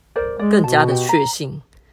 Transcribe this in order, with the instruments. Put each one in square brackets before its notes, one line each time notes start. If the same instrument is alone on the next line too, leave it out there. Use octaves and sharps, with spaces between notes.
[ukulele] A#4 C5 D5
[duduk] G#3 [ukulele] D5
[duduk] B2 [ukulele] A5
[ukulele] F#4 G4
A#5